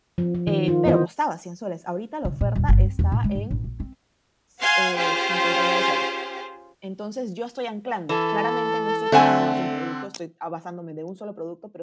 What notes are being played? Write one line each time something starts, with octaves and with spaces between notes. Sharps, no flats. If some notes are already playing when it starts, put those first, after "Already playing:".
F3
F3
D#3
F4
E3 B3 C5 D#5
C#3
A#2
D#1
G1
C4
E2
A2
G#3
G#2
A1
A#1
C4
F5 F#5 G#5 C6
C#4 F4 G4 G#4 C5 F5
E3 A4
D3 A3 C4 F#5 G#5